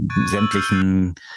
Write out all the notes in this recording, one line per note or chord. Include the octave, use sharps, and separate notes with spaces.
C#6 F#6 G#6 A6 D7 D#7
D#7
E6 F#7
F6 G6 C7 C#7 D#7 F7
F#6 A6 D7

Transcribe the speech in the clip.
sämtlichen